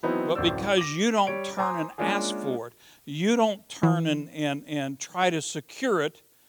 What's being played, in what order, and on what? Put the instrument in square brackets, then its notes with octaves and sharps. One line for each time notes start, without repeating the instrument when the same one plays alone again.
[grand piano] E3 F#3 B3 C4 D#4 E4
D1 A1 F#3 C5 D5 E6
D6 A#6
G3 C#5 D7
C5 G#5 A#5 C6 D6 D#6
G#3 A#3 C#4 D4 F4 G#4
[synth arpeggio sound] E3